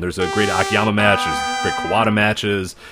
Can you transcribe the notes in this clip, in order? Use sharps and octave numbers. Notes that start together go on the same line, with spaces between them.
G4
B3 G5